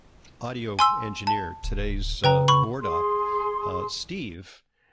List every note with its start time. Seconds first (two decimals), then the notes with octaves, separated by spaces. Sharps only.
0.79 G#5 C6 E6
1.27 A5
1.63 D1
2.24 C#3 B4 G5 A#5
2.48 B5 C#6
2.79 G#4 C6